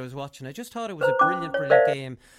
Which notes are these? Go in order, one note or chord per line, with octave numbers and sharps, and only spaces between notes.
B4 C5 A#5
C#4 D6
C#5
A#4 C5 D5 E5 F5 A5